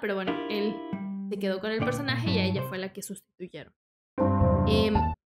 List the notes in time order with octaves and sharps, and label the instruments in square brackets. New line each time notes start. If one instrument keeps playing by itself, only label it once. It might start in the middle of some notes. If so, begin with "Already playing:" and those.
[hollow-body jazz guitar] D4 E4 F4 G4 A#4
G3
D2 A#2 D3 D5 G5
A#2
G2 F#3 E4 A4
C3 C5
[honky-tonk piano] G2 C4
[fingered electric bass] E2 C3 F#3
[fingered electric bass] D#2 [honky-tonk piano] A5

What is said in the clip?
pero bueno, él se quedó con el personaje y a ella fue la que sustituyeron. Em,